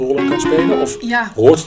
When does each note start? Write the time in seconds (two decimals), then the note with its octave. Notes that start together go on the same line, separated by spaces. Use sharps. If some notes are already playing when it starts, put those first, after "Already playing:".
0.18 C#4 F#4
0.31 D#4 F4
0.45 D4 F4
0.58 C#4 F4
0.71 C4 G#4